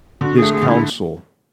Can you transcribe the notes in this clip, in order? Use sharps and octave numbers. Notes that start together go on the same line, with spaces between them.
D3 F#4
A3 G#4
G#4
D3
E4